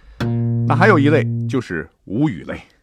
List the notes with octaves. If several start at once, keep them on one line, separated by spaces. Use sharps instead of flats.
A#2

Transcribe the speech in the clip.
那还有一类就是无语类，